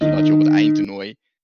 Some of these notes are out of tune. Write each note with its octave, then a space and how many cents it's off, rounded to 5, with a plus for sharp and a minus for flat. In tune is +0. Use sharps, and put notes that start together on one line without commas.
D#3 -30 D#5 +0